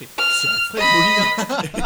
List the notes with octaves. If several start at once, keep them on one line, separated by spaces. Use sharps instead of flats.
F6
D#5 B5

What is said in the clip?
Je fais c'est Alfred Molina.